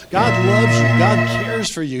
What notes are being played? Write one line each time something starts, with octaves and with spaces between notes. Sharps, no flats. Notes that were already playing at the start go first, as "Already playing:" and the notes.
A#2 E5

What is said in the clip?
God loves you. God cares for you.